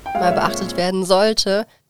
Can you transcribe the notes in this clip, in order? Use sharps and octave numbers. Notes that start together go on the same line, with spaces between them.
G5
G#3 F5
C#5
A#2 E5
C4
A#2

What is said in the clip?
mal beachtet werden sollte,